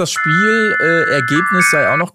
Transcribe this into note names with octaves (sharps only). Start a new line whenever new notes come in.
E6 F#6 A6 C7
G#6
D6 F#6 G#6 B6
G6 G#6 C#7 D#7
G6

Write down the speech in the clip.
das Spiel. Äh, Ergebnis sei auch noch